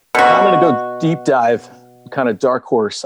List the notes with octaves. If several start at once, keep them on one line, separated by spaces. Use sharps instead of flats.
B2 F#4